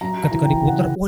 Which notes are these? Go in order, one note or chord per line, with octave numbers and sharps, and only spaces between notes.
F#2 A#5
A#5
E3
G5
C#3
F#5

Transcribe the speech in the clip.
Ketika diputer, wah